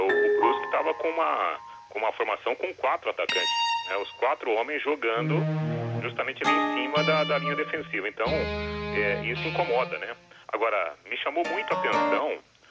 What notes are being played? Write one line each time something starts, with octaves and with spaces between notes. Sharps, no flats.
G#4 A6
G#5 A#5 C6
A#5
D#3
A#2
D4 G#4 D#5
E3 D5
D#2 D#3 G#3
F3
D#5 F5 A5
F#3
A#3 D4 D#4 F#4 C5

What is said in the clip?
O, o Brusque estava com uma, com uma formação com quatro atacantes. né? Os quatro homens jogando justamente ali em cima da, da linha defensiva. Então, é, isso incomoda, né? Agora, me chamou muito a atenção